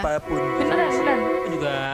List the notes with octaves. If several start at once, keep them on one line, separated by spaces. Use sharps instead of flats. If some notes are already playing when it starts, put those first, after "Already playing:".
E4 F#4 B4 C5